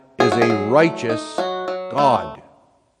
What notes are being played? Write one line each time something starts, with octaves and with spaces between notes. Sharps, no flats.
F#3 G#4
F#4
G#4
F#3
A3
D#4
F#3 F#4
F#3
A3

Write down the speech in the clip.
is a righteous God.